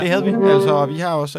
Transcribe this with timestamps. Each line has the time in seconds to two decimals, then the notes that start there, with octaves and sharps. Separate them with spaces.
0.10 C4
0.17 D3
0.23 G3
0.30 A#3
0.36 G3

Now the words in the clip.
Det havde vi. Altså, vi har også...